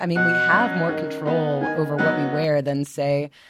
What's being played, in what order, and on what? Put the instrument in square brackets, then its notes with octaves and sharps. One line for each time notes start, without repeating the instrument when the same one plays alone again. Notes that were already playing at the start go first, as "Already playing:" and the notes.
[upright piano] B2 [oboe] F#5
[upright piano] F#3 C#4
D#3
B3 D#4
[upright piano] D#3 [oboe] G#5
[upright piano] F#3 B3 D#4 [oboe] F#5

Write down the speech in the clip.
I mean, we have more control over what we wear than, say,